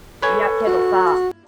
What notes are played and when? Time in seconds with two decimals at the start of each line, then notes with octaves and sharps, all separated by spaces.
0.22 A4 B4 C#5 G#5
0.67 F#4